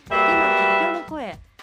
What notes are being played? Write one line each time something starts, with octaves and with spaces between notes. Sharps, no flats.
G3 A#3 F#4 A4 B4 E5